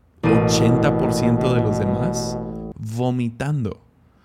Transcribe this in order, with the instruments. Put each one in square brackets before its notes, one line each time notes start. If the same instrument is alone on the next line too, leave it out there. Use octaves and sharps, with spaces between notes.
[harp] A1 A#3 D#7 [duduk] B2